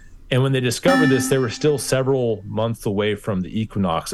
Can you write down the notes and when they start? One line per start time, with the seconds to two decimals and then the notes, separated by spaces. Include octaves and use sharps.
0.88 C4 A6